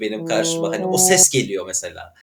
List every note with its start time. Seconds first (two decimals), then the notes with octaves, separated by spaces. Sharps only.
0.18 E3
0.78 F#3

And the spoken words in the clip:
benim karşıma hani o ses geliyor mesela.